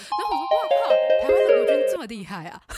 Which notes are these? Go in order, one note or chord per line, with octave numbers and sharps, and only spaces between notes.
G#5 C6
G#5
G5 A#5
D#5 G5
D#5
C#5 F5
C5 D#5
C5 D#5
G#4 C5
D#5
A#4 C#5
C5 D#5